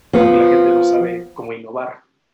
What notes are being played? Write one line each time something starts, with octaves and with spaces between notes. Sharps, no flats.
F3 B3 B4